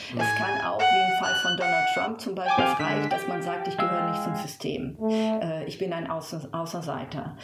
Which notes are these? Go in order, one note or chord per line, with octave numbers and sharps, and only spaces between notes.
G#5
F#5
F#6
F#5
G5 G#5 D6
C4 G4 F5
D3 G#3 B6
G4 G5
G#3 F5 E6
A3